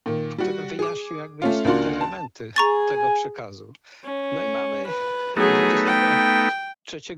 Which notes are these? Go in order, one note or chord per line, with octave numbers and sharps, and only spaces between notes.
A#2 D#3
G3 F#4
G#4 D6
A3 C#4 F4
C#2 A#3 D4 F4 F#4 C6
A5
G#4 G#5 A#5 C#6 A6
C#4
B4
F#3 A3 B3 D#4 G#4
G5